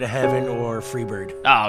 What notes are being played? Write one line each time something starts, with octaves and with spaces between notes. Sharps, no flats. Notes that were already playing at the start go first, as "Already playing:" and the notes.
C3 C#5 G#5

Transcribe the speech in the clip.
to Heaven or Freebird. Oh,